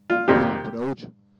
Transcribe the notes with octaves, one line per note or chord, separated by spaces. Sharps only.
F4
F2 C3 D#3 A#3 G4